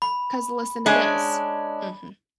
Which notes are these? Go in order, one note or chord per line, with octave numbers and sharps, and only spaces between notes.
B5
G#3 C#4 D4